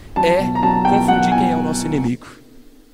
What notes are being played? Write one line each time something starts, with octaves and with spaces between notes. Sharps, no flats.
F#3 A5
B2
A#5
F#3 A5
B2 G5
F#3 F#5
B2 G#5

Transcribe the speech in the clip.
é confundir quem é o nosso inimigo.